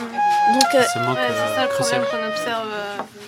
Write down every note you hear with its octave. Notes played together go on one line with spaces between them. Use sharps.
G#5
F5
D#5
C#5
D#5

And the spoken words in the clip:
Donc, euh, Ce manque Ouais, c'est ça euh, le crucial. problème qu'on observe euh,